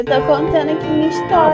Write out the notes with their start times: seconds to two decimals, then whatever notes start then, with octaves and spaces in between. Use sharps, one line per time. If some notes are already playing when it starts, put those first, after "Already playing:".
0.07 D3
0.19 C5
0.38 G3
0.56 E5
0.69 F3
0.83 D4
1.03 D#5
1.15 F3
1.29 D3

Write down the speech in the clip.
eu tô contando aqui minha história. Ah,